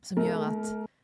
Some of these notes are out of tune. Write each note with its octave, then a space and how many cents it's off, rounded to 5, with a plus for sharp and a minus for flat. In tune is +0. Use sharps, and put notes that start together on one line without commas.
A3 -40 A#4 +0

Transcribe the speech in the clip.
som gjør at